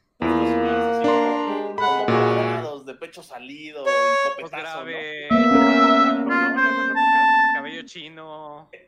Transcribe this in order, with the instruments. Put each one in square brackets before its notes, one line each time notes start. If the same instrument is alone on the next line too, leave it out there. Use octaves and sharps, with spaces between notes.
[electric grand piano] E2 [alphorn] A#3 [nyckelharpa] E4 F4
[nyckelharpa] F#5
[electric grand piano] D4 C6 [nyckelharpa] A#4 A#5
[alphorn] G#3 [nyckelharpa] G4
[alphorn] G#3 [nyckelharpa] A4 F#5 [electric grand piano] B5
[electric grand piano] A#2 F#4 [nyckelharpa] G#4 C#5
[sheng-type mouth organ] C#5
[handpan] A#3 B3 [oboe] E5
[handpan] C#4 A#4
[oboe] F4
C5
A5